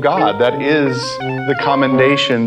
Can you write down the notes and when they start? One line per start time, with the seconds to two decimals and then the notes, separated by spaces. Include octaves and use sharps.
0.16 D#3 A4
0.28 A#4
0.41 A4
0.51 C#3
0.86 A#4
1.03 C5
1.20 C3 F#5
1.29 A5
1.38 F#5
1.55 F5
1.63 A#4
1.72 C5
1.81 C#5
1.90 C3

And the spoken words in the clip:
God. That is the commendation